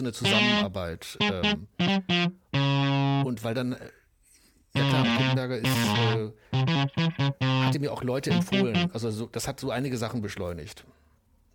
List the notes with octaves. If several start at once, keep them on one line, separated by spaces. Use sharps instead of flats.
G3
G#3
G#3
G#3
F3
G3
F3
C#3
C#3
C3
A#2
C3
C3
A#2
G#2
A#2
C3
E3
C#3
E3
C#3
C3
F3
G3
F3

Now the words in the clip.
eine Zusammenarbeit. Ähm, und weil dann, äh, ja klar, und Kippenberger ist, äh, hatte mir auch Leute empfohlen. Also so, das hat so einige Sachen beschleunigt.